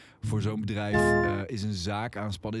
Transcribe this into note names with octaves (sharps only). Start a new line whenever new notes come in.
A2 D3
D#2 A#2 G#3 B3 F4 A6